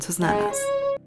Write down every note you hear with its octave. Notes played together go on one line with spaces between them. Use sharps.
G#3
C#5